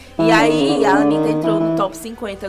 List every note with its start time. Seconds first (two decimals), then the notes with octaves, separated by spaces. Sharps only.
0.19 E3
0.38 D3
0.43 D#3
0.60 C#3
0.69 D3
0.76 C#3
0.93 D3
1.10 D#3
1.27 D#3
1.43 E3
1.60 E3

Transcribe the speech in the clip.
E aí, a Anitta entrou no top 50